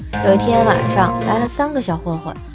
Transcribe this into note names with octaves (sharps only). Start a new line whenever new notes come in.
G#2
C3
B2
A2
A#2
A2